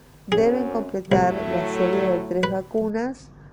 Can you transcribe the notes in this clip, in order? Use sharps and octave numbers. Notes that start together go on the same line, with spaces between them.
F#2 C4 C#4 G#4
C2 A2 F#3 A3
B4